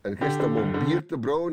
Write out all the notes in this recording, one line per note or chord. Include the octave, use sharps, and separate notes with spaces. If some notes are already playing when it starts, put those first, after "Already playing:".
D3 G4
D3
D#2
D3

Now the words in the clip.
een om bier te brouwen.